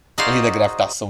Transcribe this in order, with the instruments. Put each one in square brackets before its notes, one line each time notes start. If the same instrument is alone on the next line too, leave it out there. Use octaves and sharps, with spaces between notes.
[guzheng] D#4 F#4 G#4 C5 D5 F5